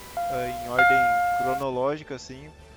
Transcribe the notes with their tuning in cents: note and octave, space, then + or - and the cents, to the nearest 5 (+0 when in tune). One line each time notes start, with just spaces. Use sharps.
F5 -10
F5 +20